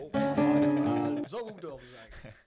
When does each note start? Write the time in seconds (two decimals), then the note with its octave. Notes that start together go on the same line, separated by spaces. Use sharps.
0.14 D2 C#4
0.37 C#3 D4
0.62 C#3
0.86 A#2